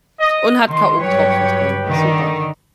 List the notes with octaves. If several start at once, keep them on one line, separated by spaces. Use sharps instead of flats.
D#5
D#3 C6
G2 F#3 G4 B4 C#5 G5
D3 D#3 D#4